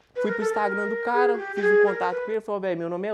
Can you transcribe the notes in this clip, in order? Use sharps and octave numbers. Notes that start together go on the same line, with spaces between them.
B4
A#4
A4
A#4
G#4
F#4
G4
G4
G#4
A#4
B4